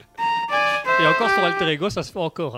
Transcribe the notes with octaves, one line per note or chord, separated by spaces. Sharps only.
A#5
D5 G#5
C5 E5
G4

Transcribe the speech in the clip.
Et encore sur Alter Ego, ça se fait encore.